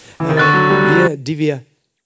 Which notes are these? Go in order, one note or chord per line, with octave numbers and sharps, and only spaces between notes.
E3
D#3
D3 C#6 F#6 A6
F#3
G3
F#3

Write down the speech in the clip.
äh, wir, die wir